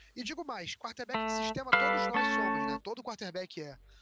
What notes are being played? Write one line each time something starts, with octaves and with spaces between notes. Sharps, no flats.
A3
G3 A4 B4 F5 F6
A3 C#4 A5